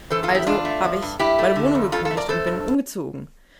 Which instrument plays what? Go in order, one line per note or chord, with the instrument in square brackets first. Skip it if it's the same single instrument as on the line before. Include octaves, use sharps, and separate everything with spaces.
[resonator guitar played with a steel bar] E3 A4 C5
F4 A4
E2
E4 G4
E2 D4 F4
A3
F3
G2
G2 E4 G4
A3
D3
F2
F2 F4 A4
F4 A4
A3
A#4 D5
E3 A4 C5
G2